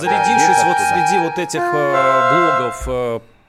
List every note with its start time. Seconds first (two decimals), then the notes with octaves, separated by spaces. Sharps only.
0.06 A#4 G5 G#5
1.56 F4
1.93 C5 E5 F5